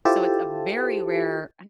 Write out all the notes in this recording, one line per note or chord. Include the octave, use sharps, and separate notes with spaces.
E4 F4 G4 A4 C5 A5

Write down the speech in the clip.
So it's a very rare,